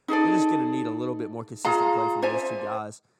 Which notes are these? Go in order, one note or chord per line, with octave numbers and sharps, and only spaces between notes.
D#4 G#4 A4 D5
F4 G#4 F5 A#5
C5 D5 E5 G#5